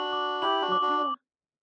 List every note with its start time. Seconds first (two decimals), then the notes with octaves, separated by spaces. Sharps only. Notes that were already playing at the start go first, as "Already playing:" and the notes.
Already playing: D4 F#4 F#7
0.13 D6
0.42 E4 G4 F#7
0.62 D4 F#4
0.72 D6
0.81 D4 F#4